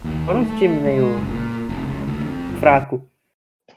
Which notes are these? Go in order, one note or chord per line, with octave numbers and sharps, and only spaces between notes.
D#2
A3
G#3
F#1
A#2
F1
C#2
D2
F2
G1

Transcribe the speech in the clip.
Foram uns times meio fraco.